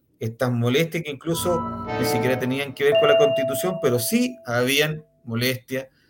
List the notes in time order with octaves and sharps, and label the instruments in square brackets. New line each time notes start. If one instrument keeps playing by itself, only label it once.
[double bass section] A#1 F#2 [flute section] B5 E6
[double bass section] F2 A2 D3 [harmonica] D#4 A4 [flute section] F#5
[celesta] E5 F7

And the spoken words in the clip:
estas molestias que incluso ni siquiera tenían que ver con la constitución, pero sí habían molestias,